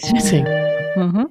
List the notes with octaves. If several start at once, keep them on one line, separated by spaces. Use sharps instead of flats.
D#3
D5